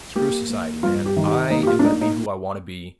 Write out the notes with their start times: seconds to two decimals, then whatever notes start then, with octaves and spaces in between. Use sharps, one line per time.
0.15 A#3 G4
0.49 A#3
0.83 G2 F4
1.06 G4
1.17 D#3
1.27 G4
1.50 A#3 D#4
1.63 G4
1.67 F4
1.79 D4
1.85 A#3 D#4
2.01 D#4